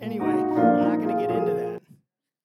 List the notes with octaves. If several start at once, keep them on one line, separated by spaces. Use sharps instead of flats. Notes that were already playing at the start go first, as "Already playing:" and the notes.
Already playing: A#2 G#3
D#4 F#4
D#4
A#2 F3 A#3 D4 F4
D#4
F4 G#4
F#4
A#2 F3 A#3 F4 G#4